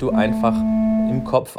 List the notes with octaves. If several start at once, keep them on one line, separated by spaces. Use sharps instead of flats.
A3